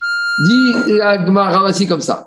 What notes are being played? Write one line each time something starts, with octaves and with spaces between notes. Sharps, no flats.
F6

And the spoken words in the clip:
Dit Agmara Ravasi comme ça.